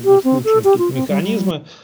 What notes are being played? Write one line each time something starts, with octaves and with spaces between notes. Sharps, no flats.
G4
C4
A4
G4
F4
C4
G3
G3